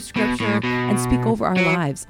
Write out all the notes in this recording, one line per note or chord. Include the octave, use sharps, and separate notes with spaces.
B2
A2
B2
F#3